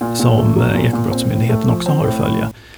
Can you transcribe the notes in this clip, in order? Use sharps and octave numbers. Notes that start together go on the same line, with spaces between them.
A#2
A#2
A3
F#3
A#2
A#2
C4
A2
A3
F3
C4
A2
A2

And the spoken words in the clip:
som eh, Ekobrottsmyndigheten också har att följa.